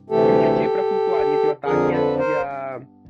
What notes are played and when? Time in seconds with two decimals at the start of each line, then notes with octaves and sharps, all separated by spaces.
0.10 D2 C3 E3 A3 G4 A4
1.65 F2 D3 F3 G#4 A#4
1.92 A4 B4
2.18 A#4 C5